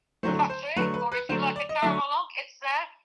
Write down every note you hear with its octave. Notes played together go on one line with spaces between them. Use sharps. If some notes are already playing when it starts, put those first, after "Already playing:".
D3 F#3 A3 C5
C5
D3 F#3 A3 B4
B4
B4
D3 F#3 A3 C5
D5
D#5
D3 F#3 A3 E5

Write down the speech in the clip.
Oh, factory, or if you like a caramel log, it's there.